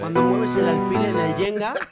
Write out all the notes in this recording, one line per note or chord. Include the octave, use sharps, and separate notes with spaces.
B2 B4
G3 B3
A2 A4
B4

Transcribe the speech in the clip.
Cuando mueves el alfil en el Jenga,